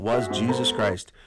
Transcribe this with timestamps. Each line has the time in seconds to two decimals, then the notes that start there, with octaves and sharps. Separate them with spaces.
0.13 F#4 G#4 E5 F#5
0.30 G#2
0.48 B3 A4 A#4 C5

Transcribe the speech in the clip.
was Jesus Christ